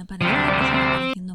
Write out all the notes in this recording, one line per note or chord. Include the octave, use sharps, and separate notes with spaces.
D2 C3 F3 G3
D4
C4
C4